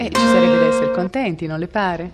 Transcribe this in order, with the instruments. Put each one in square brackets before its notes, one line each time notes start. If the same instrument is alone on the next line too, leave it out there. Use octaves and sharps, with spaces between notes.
[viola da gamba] A#3 [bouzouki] C5